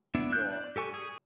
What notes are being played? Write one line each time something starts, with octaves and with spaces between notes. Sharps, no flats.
B3 D4 E4
F#6 G6
D5
G4 A4 G#5 C#6
G#4